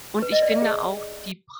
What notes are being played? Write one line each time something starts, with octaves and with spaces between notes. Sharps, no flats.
B4
D#5
D5
E5
G#4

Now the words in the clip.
Und ich finde auch die,